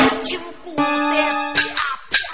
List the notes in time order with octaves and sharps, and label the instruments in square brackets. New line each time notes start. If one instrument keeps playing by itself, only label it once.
[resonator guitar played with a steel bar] D4 [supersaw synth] G#5 A5 D#6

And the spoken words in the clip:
就孤单啪。